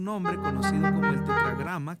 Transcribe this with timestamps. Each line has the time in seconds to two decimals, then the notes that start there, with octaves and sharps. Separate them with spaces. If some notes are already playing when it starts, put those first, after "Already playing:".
0.24 F2 D#3 G3 G#4
0.44 G#4
0.63 G4
0.83 G4
1.02 A#4
1.28 G#4
1.36 A#4
1.44 G#4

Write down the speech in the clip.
nombre, conocido como el tetragrama,